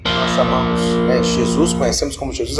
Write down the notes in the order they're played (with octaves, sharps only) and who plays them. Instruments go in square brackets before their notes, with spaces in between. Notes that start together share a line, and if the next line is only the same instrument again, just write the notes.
[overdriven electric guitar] F3 A#3